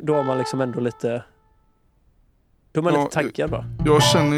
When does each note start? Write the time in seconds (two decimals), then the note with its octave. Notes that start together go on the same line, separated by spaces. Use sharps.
0.12 A4
3.47 A#1
3.79 F#2 C3 E3
3.99 A#2 E3 D5 A5 B5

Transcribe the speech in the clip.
då har man liksom ändå lite... Då är man Ja, lite taggad va? Jag känner